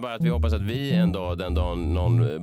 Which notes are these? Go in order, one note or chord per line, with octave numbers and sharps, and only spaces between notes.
E3
D#2
G2
C#3
F3
F2
F2
D#2
A#1
E2
A#2